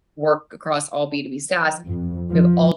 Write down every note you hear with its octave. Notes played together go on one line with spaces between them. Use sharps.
F2
F3